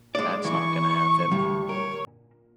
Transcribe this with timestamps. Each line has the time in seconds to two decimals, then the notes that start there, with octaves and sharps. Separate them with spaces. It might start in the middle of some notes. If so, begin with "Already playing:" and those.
0.15 G#3 D5
0.44 E3 C#6
1.31 D2 G3
1.69 A#4 C#5